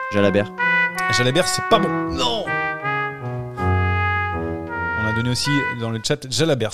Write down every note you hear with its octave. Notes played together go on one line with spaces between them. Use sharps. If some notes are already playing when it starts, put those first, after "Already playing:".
Already playing: C5
F#3
F3 B4
F#4
F#4
E3
D#3 G4
C#3 G#4
B2
F#2 G#4
E2
F2 A#4
B4